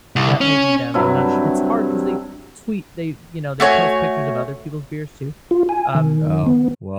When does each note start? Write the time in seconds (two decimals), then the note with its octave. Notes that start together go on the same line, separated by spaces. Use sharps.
0.16 C2
0.41 C#4
0.94 G2 C3 F#3 E4
3.60 A3 F#4 C#5 G#5
5.51 F4
5.69 G#5
5.95 D#3
6.46 B3